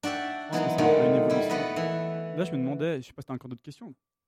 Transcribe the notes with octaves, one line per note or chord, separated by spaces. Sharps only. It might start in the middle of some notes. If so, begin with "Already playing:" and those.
D4 F#4 D5 E5 G5
E3 F#3 G#3 B3 D#4 E4
A#2 D3 D#3 F#3 G#3 A3
G3 E4
A3 B3 B4 D5 D#5
E3 E5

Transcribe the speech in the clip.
Je pense que c'est un peu une évolution. Là, je me demandais, je sais pas si tu as encore d'autres questions,